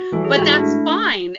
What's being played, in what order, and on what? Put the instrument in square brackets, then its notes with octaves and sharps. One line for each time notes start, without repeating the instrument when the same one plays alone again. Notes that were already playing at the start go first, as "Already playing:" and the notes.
Already playing: [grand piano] F#4
[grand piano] E3 [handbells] A4
[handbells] G#4
[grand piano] G#2 [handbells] F#4
[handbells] E4
[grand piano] A3 [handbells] D4